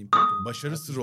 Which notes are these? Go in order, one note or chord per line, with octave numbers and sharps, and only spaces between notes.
D#6